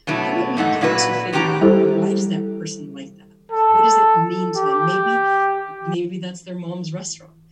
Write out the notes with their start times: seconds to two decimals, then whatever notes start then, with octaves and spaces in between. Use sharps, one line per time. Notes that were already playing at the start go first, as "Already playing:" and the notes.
0.07 B2 F#3 A3 E4
0.57 G#2 A3 D#4 F#5
0.81 A#2 F#3 E4 F#4 B4
1.33 A2 C#4 F#4 G4 G5 A#5
1.61 G3 E4 G4 A4 C5
3.51 A4
4.56 G4